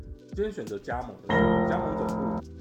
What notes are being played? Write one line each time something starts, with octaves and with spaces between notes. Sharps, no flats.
F1 C#2 A#4 A#6 G7